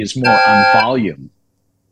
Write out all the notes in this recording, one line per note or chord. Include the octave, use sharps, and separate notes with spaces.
C5 G5 A5 F6 G#6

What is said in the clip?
is more on volume